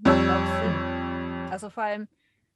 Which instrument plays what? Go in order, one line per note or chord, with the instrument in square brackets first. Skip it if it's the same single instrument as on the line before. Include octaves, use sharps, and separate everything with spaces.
[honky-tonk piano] F2 G3 C#5 E6